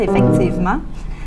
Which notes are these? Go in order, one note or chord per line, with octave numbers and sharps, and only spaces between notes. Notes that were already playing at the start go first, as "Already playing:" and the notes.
G3
B2
D#3